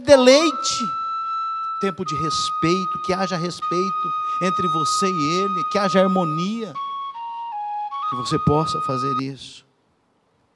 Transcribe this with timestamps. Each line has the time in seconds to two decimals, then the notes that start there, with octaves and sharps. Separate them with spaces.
0.12 A#5
0.21 B5
0.31 C#6
0.40 D#6
0.50 E6
2.06 D#6
3.62 D#6
6.75 C#6
7.14 A#5
7.52 G#5
7.91 C#6
8.02 D#6
8.12 C#6
8.31 D#6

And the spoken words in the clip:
deleite, tempo de respeito, que haja respeito entre você e ele, que haja harmonia, que você possa fazer isso,